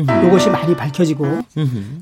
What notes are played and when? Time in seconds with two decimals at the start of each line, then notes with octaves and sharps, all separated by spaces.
0.08 E2 B2 E4 E5
0.37 D4 D5
1.23 E3